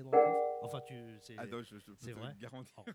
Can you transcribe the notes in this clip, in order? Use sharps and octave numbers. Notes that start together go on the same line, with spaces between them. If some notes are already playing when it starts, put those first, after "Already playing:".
G#4 A#4 D5 F#5 G5